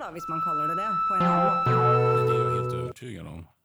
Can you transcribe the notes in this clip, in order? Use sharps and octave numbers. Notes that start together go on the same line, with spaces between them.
E6
F3 G5
B2 A4